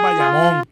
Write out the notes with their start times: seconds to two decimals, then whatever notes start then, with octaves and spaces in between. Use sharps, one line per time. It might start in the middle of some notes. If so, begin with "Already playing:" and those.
Already playing: G#4
0.19 F4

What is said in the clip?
Bayamón.